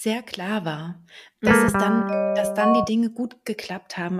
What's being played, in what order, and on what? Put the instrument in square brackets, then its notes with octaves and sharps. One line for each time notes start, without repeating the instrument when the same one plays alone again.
[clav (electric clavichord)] A#3 A4 B4
G3
[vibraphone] C#5 D#5
D#5 F#5 C#6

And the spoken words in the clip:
sehr klar war, dass mhm. es dann dass dann die Dinge gut geklappt haben.